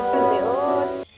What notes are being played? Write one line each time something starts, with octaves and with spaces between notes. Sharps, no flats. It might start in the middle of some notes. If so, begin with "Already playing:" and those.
Already playing: G3 B3
C#4 F#4 C#5 E5
G3 B3
C#4 F#4 C#5 E5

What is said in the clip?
emprendedor,